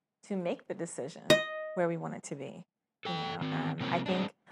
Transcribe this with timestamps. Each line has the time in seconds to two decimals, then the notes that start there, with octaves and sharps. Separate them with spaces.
1.30 D#5
3.05 A4 G5
3.41 D#3 C4
3.80 C3 F3 F#3 A#3 C4 C#4
4.06 G#3 C4 D4